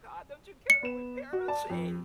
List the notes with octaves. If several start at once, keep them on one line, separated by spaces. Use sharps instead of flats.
C#7
B3 E7
F#4
D5 A5
F2